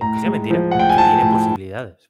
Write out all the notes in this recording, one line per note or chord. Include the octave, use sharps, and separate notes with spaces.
A2 A#5
G#3
F3
A2 F#5
G5
G#5
F3 A5
A2